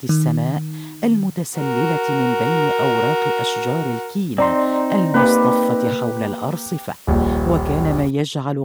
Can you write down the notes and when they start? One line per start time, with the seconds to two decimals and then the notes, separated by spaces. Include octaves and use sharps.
0.09 D#3
1.59 F#4 A#4
4.38 C4 D#4 D5 A#5 C6
5.14 A#3 G4 B4
7.07 D#1 A#1